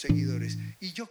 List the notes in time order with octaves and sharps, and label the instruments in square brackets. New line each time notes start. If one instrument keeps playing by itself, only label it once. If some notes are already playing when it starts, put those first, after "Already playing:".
[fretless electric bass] A2 E3 D4